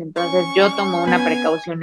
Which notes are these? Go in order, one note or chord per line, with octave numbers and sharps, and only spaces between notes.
C#4 C#6
B3 G#5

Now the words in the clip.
Entonces, yo tomo una precaución